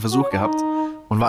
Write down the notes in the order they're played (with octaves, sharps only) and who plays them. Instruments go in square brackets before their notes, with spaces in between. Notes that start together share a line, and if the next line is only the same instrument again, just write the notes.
[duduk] F#4
C#5
D4
D#4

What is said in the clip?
Versuch gehabt und war